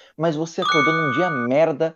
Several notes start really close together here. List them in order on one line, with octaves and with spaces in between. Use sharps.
D#6 D6 F#6 C#7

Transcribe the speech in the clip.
mas você acordou num dia merda,